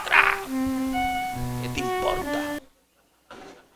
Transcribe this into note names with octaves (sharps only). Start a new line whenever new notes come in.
G4
C4
F#5
B2
F#4
D4